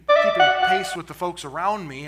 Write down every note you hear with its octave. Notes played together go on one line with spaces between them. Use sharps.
D5
E5
F#5
F#5